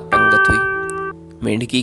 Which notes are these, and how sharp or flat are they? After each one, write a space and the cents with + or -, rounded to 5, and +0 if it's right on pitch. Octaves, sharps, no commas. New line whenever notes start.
G4 -20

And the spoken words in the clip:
पंगत हुई। मेंढकी